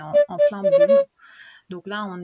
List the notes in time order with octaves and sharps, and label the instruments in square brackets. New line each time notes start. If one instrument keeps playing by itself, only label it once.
[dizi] D5
D5
D5
C#5
D5
C#5